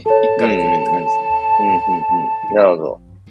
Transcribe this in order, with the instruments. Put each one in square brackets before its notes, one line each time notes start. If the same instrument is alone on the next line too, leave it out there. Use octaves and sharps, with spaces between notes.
[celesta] A4 C#5 [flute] A5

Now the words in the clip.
1ヶ月目って感じですね。うん。うん。うん。なるほど。